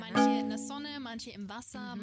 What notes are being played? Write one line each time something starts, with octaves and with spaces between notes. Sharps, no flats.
A3 C#4 B4 G#5